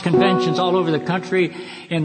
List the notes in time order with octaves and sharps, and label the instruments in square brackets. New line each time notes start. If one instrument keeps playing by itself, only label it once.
[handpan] B3 F#4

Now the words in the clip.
conventions all over the country in